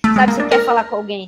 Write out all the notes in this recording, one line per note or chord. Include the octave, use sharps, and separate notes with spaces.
A3
G#3
A#3
D4
A#4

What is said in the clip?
sabe, você quer falar com alguém,